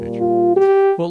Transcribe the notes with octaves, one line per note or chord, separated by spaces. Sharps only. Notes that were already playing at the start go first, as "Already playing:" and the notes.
Already playing: A#2 G3 A#3
F4
G4